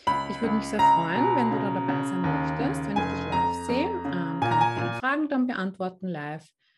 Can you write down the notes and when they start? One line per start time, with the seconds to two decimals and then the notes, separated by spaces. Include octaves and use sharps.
0.07 C#2 B5
0.43 C#2
0.79 C#2 A#5
1.15 B2
1.51 C#3
1.88 C#3
2.24 D#2
2.60 C#3
2.96 F1 G#5
3.32 F2 A#5
3.69 F2
4.05 C#3
4.42 A#2 G#5
4.51 A#5
4.61 G#5
4.77 A#2